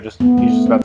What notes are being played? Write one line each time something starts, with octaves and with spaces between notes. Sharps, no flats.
B3
A3
C4